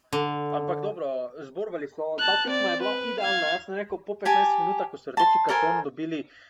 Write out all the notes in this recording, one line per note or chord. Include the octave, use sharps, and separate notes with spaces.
D3
A5 F#6
C4 D5
B4
F5 G#6
G4 G#5 A5
A5 C6
A4 A#4 C5 G#5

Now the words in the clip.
Ampak dobro, zborbali so, ta tekma je bila idealna. Jaz sem rekel, po 15 minutah, ko so rdeči karton dobili,